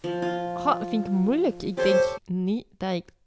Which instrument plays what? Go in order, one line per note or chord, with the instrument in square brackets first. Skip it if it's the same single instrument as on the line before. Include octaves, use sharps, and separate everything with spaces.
[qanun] F3
F4
[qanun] G4 A4 C#5 [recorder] C5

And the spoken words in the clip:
dat vind ik moeilijk. Ik denk niet dat ik